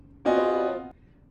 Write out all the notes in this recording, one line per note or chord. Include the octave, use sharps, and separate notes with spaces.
B3 C4 F4 F#4 D#5 G#5